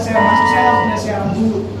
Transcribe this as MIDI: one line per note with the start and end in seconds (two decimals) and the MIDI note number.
0.15 0.98 50
0.15 0.98 82
0.15 0.98 83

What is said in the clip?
saya masuk saya harus bersiaran dulu.